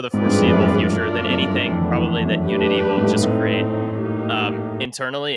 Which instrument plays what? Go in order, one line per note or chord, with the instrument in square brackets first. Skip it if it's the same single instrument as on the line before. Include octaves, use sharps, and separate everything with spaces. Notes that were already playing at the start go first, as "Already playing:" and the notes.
[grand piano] G#2 [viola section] C4 F4 G#4 B4 D5
[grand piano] G2
F2
G2
F#2
F#2
[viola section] A3 D4 F4 A#4 D5
[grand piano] F#2
G2
F#2
[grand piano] F2 [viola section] E3 A3 D4
[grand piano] E2
E2
F#2
[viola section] A3 D4 G4 B4
[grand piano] G#2
A2
[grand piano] A2 [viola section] A3 C4 D#4
[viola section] A#3 D#4 G4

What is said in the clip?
the foreseeable future than anything probably that Unity will just create um, internally